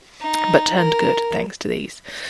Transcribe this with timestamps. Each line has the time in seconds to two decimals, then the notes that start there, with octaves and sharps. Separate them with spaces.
0.21 D#4
0.77 A#4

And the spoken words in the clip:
but turned good thanks to these,